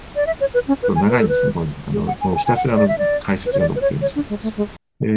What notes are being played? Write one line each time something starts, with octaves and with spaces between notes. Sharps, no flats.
D5
E5
C#5
B4
C#4
B4
G#5
B4
A4
B4
G#4
F#5
G#5
G#5
G#5
F#5
D5
E5
D5
B4
C#5
D5
B4
C#5
C#5
D4
G#3
A3
G#3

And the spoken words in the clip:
長いんですね。こあのもうひたすらの解説が残っているんです、ね。